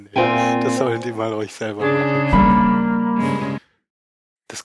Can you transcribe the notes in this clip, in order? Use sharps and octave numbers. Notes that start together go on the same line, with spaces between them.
A#2 C4 F4 G5 G#5
C#3 D4 G#4
G3 A#3 B5
G2 C#3 G#3